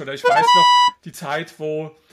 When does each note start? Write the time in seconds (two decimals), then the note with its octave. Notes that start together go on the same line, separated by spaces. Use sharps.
0.24 B4
0.30 F5
0.36 A5
0.41 A#4
0.47 B5